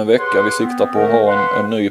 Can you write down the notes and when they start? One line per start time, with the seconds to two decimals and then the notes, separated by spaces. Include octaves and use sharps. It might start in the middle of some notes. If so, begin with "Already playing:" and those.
0.17 G4 G#4 B4 C#5 F#5 C6
0.60 B3 C4
0.95 D3 D#3 A3 A#4
1.27 B4 F5 F#5 C6